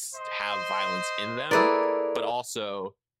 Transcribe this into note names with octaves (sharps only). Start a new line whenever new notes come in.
C5 D#5 C6
A#3 E4 G#4 A4 B4 D5